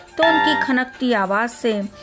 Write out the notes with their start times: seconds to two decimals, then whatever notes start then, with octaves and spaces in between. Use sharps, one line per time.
0.23 G2 F5 A5 A#5